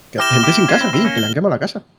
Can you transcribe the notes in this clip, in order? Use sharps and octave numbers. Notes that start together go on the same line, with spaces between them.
E4 G4 F6 A#6 E7 G7
E4 G4
C#4 F4
C4 E4
C4 E4
A#3 C#4
G7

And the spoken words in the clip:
Que gente sin casa, aquello, que le han quemado la casa.